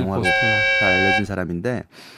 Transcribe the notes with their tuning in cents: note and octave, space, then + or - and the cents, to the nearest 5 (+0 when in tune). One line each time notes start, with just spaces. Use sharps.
C#5 -45 G5 -40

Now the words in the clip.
영화로 Postino. 잘 알려진 사람인데